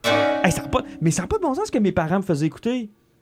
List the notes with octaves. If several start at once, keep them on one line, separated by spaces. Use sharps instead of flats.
C#4 D#4 F#4 D5 E5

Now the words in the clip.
Hey, ça a pas... Mais ça n'a pas de bon sens ce que mes parents me faisaient écouter.